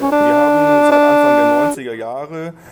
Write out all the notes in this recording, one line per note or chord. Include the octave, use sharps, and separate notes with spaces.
C#4
D4
D4